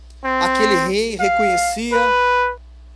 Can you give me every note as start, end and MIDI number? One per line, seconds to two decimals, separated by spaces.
0.25 0.88 60
1.20 1.76 77
1.92 2.52 71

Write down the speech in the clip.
aquele rei reconhecia